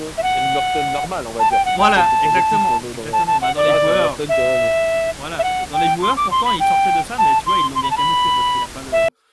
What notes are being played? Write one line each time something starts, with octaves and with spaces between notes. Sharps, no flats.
E5
F#5
A5
G5
F#5
G5
A5
A5
A5
F#5
D5
E5
E5
F#5
G5
C6
D6
C6
B5
G5
A5
C6
C6
B5
A5
B5
E5